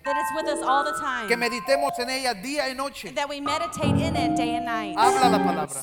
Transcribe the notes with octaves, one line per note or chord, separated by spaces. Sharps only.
A5 C6 G6 A#6 E7
E4 F#4 G#4 A#4 D5 D#5
D#6 E6 F#6
G6
C6
D5 F5 F#5
D#6
F1 C#4
D#3 F5
G4 G#4 G5
F#3 C#4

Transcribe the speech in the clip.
that it's with us all the time. Que meditemos en ella día y noche. that we meditate in it day and night. Habla la palabra.